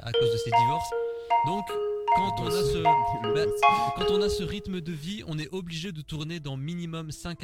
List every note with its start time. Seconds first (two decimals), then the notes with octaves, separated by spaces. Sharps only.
0.14 A#4
0.52 F5 A#5
0.92 A#4
1.30 F5 A#5
1.69 G#4
2.08 F5 A#5
2.47 G#4
2.85 F5 A#5
3.24 G#4
3.63 F5 G#5 C#6
4.01 G#4